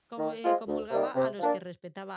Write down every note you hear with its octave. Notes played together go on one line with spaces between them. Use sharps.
D#3
G#3 C4 F4
D2
C3 G3 A#3 D#4
C3
F3 A#3 D4